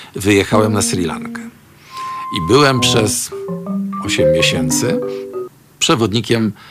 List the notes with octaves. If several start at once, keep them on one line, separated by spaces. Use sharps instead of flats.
A#3
C6
E2 B2
G4
F3
G3
D6
D#4
C5
D3
B3
D4
B4
G4
F#4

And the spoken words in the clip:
wyjechałem na Sri Lankę. I byłem przez 8 miesięcy przewodnikiem